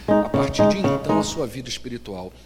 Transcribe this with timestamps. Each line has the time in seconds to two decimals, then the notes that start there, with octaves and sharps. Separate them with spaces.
0.08 G#3 D#4
0.34 C#3
0.59 G#3 D#4
0.84 C#3
1.09 G#3 D#4